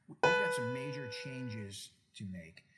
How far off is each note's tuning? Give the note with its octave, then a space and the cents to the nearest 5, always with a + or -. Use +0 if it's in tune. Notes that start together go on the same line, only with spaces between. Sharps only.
B4 +0 A5 -30